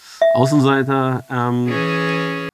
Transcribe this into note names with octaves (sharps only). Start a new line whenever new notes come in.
E5
E3 C#4 G#4